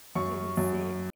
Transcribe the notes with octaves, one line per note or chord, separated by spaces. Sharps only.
F#2 C#6
F#2